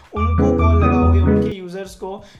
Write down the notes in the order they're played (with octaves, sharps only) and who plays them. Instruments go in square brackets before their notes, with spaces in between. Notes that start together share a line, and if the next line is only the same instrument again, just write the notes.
[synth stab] E2 D6
C#3 E3 G#3 B3
E2 D6
C#3 E3 G#3 B3 D#6
E2
C#3 E3 G#3 B3